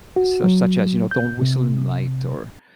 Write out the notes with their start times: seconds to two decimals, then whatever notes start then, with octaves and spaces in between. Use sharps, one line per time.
0.16 F#4
0.44 F#3
1.11 G6
1.42 C3